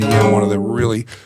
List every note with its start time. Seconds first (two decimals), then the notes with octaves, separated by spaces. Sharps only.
0.01 C#3
0.11 A2
0.21 G3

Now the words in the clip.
you again. One of the really,